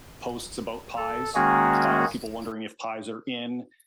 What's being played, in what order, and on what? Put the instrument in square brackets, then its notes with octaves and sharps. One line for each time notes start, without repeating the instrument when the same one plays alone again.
[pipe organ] A4
D#3 G#3 A#3 C#4 F#4 G#4